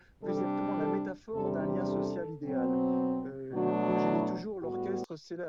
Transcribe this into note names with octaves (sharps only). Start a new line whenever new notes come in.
C3 G3 D4 A4
A4
E2 C3 G3 D4 A4
A4
B2 F#3 C4
B2 F#3 A3 D4 F#4
E4
A2 G3 B3 F#4